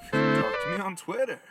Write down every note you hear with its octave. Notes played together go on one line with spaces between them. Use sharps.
D3 A3 C4 E4 A4 C5
B4 D5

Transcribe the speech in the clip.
Come talk to me on Twitter.